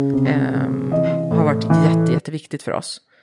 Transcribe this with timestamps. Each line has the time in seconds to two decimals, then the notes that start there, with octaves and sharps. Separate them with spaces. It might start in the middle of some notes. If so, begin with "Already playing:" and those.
Already playing: C#3
0.13 C3
0.53 C3
0.92 E3 D#5
1.31 A2
1.70 E3